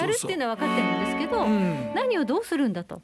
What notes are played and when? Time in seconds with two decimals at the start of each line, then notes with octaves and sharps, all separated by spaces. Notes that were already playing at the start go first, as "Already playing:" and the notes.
0.57 F#3 A#3 C#4 F#4 A4 D#5
1.24 A3 D4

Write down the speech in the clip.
やるっていうのは分かってるんですけど、ん。何をどうするんだと。